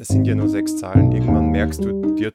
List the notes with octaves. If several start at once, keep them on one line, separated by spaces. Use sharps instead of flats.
G#1
D#4
B1
D#2
G3
D#4